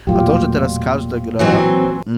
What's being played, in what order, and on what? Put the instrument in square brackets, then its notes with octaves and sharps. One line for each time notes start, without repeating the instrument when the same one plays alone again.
[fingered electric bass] E1 F#3 A3 [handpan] A#2 F4 G4
[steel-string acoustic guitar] E3 F#3 C4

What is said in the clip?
A to, że teraz każda gra